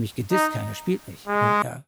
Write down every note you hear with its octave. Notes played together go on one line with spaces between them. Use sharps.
D#4
G#3